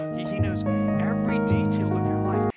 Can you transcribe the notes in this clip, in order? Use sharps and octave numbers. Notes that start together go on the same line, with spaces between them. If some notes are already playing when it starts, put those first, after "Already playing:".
Already playing: D#3 D#5
A#3
D#5
G#1
G#2 C#5
D#5
D#3
C#5
A#3
A#4
G#1
G#2
F#4
D#3
F#4
A#3 G#4